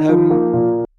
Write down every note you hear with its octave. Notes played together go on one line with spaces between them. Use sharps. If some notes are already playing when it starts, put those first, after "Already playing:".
Already playing: D#4
F3
A#3
A#2